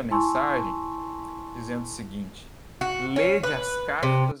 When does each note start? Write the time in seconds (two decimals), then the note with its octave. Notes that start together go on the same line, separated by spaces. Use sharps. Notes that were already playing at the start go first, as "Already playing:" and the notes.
0.11 E4 G#5 A5 C6 C#6 E6
2.81 F#4
3.16 C#4
3.43 B4
4.03 C3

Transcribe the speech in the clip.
a mensagem dizendo o seguinte: lede as cartas